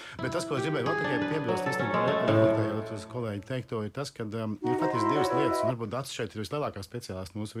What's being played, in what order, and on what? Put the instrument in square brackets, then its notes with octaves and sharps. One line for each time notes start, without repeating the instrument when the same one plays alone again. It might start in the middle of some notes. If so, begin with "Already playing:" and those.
[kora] E4
G4
G#4
D4
B4
F#3
A4
C#4
G#3
A3
A2
[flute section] D#4 F#4
C5 D#5 A#5
E4 C6
F#4 C#5 D5
E4 B4
D#5 E5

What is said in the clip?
Bet tas, ko es gribēju vēl tikai piebilst, īstenībā re, reflektējot uz kolēģi teikto, ir tas, ka um, ir faktiski divas lietas, un varbūt Dārts šeit ir vislielākā speciālists mūsu